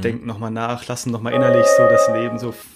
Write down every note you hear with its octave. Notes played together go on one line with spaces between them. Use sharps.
C4 C#4 G#4 C#5 D#5